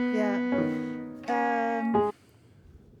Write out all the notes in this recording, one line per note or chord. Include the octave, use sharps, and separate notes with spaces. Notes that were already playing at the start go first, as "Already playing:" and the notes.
Already playing: B3
C#4
D#3 D#4
C#4
G#3 G#4